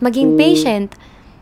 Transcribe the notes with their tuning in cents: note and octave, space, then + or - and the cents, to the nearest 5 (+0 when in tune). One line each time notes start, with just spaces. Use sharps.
D#3 -5